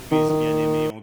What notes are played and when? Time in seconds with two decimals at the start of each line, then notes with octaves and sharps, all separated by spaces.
0.11 D#3
0.30 D#3